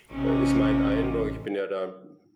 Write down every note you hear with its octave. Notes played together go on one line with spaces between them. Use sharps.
A1 C3 C#4 D#4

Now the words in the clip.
äh, ist mein Eindruck, ich bin ja da